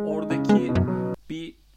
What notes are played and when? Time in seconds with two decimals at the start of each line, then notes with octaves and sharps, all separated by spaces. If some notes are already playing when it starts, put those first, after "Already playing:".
Already playing: G#3
0.10 D#4
0.30 C#3
0.49 G#3 B3
0.69 B2
0.75 F#2
0.88 F#3